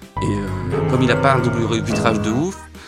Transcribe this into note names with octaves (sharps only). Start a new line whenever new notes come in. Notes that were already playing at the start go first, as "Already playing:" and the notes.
G1 B5
C3 D#3 G#4 A4
B4 C#5 F6
A1 G#3 E7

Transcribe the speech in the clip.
Et euh, Mmh. comme il a pas un double vitrage de ouf,